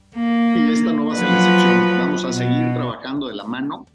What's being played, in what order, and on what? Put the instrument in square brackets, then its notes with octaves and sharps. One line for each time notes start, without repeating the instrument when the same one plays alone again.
[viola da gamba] A#3
F3 F#3 B4
B2